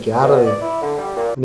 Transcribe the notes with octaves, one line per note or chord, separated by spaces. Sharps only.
B2
D5
E4
D3
G3
A#2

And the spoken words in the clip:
que arde. En